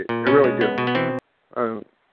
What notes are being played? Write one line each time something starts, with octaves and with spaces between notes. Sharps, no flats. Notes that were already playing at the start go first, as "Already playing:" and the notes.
A#2
B2 C#4
G#3
B3
B2
B3
E3 C4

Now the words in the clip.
it. I really do. Uh,